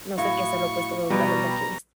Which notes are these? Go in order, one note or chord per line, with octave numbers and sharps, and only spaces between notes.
A2 F#3 E4 F5 C#6
B2 G3 B4 A#5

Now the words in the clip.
No sé qué es el opuesto de un talón de Aquiles.